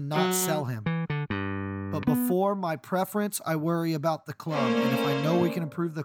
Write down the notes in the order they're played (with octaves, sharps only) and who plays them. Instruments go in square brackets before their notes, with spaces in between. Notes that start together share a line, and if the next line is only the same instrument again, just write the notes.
[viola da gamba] F#3
[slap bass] E3
D3
G2
B3
[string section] A3 A#3 C#4 C5 D5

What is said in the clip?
not sell him. But before my preference, I worry about the club. And if I know we can improve the